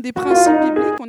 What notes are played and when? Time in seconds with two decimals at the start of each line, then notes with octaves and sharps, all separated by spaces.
0.16 F#4
0.30 F4
0.46 D#4
0.76 G#4